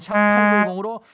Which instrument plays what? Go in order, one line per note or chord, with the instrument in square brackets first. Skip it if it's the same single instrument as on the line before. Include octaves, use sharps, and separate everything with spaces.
[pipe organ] G#3